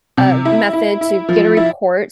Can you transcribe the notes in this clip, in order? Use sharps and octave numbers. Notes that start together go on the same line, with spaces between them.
C3
E4
E4
E4
F3
E4